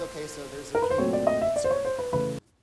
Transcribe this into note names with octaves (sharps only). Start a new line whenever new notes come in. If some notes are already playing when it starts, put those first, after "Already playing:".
Already playing: C5
A#4
B4
C5
A#2 F#3 A3 C4 C#5
D5
D#5
E5
D5
C5
C#5
C5
B4
C#3 E3 A3 B4